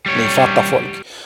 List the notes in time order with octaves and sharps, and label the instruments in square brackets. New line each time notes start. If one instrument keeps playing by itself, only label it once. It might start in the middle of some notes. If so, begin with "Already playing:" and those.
[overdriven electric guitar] G3 C#5